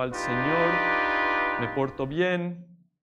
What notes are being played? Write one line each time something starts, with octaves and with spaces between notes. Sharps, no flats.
D4 D#4 F4 G4 B4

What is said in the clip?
al Señor, me porto bien,